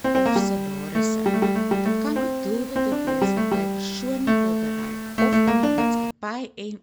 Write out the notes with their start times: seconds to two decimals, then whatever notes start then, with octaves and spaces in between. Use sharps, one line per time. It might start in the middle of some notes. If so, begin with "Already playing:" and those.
0.04 C4
0.15 C4
0.26 A#3
0.36 G3
0.95 A3
1.26 G3
1.33 A3
1.42 G3
1.55 A3
1.71 G3
1.85 A3
2.16 C4
2.76 C4
2.92 D4
3.07 C4
3.22 G3
3.37 A3
3.51 G3
4.27 A3
5.18 A3
5.33 A3
5.47 A#3
5.63 D4
5.78 A#3